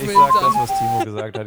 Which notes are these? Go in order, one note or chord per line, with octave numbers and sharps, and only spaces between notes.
B5
C6
C#6
G#5
G5